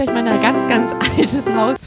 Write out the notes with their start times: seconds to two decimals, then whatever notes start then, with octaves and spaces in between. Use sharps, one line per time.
0.07 G3 E4 G4
0.30 B2 C4 E4
0.54 G3 E4 G4
0.77 G3 F4 A4
1.00 B2
1.23 G3
1.46 B2 G4
1.54 F4